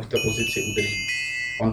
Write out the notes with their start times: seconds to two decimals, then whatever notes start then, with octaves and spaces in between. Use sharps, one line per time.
0.16 D#7 F#7
0.40 E7
0.47 D#7 F#7
0.78 C7 E7
1.08 B6 D#7